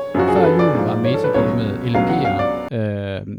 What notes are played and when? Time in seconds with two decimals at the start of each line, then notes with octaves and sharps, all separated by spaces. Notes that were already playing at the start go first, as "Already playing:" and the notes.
Already playing: C#5
0.15 F#2 F3 F#4
0.28 G#4
0.36 A4
0.44 B4
0.59 D5
0.74 G#2 F3
1.04 C#5
1.14 A4
1.24 B4
1.34 C#2 B2 F#3 C#5
1.94 C#2 B2 F#3 F5
2.09 F#5
2.25 F5
2.39 D5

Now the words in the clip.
Før jul var metagamet LMG'er, øh,